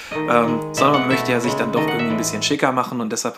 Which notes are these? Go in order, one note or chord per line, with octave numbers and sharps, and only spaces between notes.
D#3 A3 D#5
D#3 G#3
B2 G#3 E5
F#5
B2 A3 E5
C#3 G#3
D#3 A3 D#5
F#5
E5
A2 E3 G#3